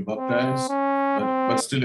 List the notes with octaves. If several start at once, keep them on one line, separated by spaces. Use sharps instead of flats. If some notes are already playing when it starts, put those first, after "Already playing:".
C4
C#4
C4